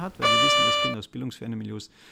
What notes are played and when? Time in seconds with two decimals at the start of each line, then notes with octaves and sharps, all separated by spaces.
0.22 D5